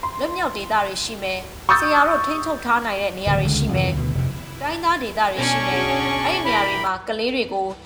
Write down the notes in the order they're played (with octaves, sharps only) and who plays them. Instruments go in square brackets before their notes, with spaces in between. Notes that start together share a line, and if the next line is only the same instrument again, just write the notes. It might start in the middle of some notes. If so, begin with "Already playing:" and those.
[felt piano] C6
C#6 D#6 E6 G6 A6
[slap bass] D1 C#3
C#2 D3
F2 C3 D#3 E3
D2 B2
F1 C3
[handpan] B2 [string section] C#4 [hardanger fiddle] D4 C#6
[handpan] F#4 G#4
[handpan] E4 [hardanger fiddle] G4 A#4 [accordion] B5